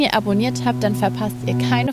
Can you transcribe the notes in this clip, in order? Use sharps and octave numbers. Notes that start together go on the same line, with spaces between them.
B2
B2